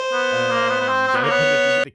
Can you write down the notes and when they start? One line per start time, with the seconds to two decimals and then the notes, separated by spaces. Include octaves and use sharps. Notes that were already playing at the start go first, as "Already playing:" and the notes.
Already playing: C5
0.12 B3
0.50 A#3
0.69 B3
0.81 B3
0.88 C4
1.08 C4
1.16 B3
1.23 A#3
1.27 B3 C#5